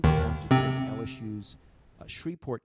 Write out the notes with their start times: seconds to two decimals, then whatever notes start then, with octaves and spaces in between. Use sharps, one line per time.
0.04 D#2 D#3
0.51 C3 C4